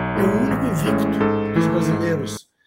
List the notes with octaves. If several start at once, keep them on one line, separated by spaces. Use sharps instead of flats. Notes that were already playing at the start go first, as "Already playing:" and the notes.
Already playing: B1 C#5
A2 G#3
A1
A2 G#3 C#4
G#2 A4
E3 A3
G#2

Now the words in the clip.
é o único invicto dos brasileiros